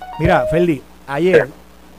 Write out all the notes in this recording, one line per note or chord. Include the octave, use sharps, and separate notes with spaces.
F#5
A#5
D#5